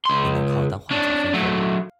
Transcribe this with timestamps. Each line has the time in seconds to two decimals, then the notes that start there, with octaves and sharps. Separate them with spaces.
0.05 C#2 C6
0.91 C#4 D4
1.34 F#3 A3